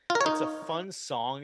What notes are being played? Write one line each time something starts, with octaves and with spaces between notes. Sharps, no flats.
F4
A#4
C#5
D#4